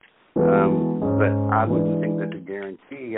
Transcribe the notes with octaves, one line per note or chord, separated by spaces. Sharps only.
E3 G#3 B3 F#4 A4
G#2 G#3 C#4
E3 G#3 D4